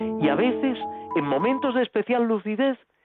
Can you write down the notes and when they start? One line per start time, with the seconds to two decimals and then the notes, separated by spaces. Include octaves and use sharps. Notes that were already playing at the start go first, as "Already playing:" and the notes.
Already playing: A3 A5
0.21 D#4 G#5
0.50 A4
0.81 G#5
1.11 B5
1.40 B5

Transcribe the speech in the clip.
Y a veces, en momentos de especial lucidez,